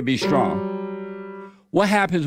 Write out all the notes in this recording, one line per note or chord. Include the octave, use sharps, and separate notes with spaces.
F#3 G3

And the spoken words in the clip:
be strong. What happens